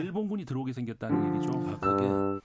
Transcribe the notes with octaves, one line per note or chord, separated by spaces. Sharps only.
D3 F3
G2 E6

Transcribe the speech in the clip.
일본군이 들어오게 생겼다는 얘기죠. 아 그게